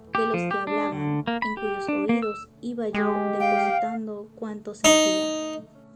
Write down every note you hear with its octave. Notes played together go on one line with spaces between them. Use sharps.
G4
F3
G4
D4
D3
A#3
B5
G4
D4
A#3
E6
G#3 G4
F5 G5
D#4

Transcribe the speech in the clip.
de los que hablaban, en cuyos oídos iba yo depositando cuanto sentía.